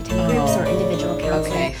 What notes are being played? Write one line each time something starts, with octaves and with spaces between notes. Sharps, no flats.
A2 A5
A5
A2
D#5
C#3 D5
D4
D#3
E4